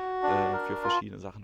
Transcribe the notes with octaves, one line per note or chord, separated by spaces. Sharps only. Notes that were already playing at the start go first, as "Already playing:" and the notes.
Already playing: F#4
D4
A#4
F4